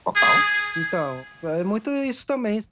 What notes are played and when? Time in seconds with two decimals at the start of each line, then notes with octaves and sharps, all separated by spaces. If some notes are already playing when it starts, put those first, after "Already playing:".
0.16 G#4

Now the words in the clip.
Total. Então, é muito isso também.